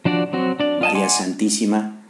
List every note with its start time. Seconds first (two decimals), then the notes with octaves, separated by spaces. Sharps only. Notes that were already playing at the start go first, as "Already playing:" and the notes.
0.05 F3 D4 F#4 D5
0.33 F#3 C4 F#4
0.60 D4 D5
0.81 F4 D#5 A5
0.95 F#5 G#5 C6 D6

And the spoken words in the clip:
María Santísima